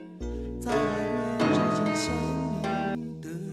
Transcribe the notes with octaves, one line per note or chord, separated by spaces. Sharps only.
D3 G#3 A3
E2 G#2 B2 D3 D#5
D#4
G3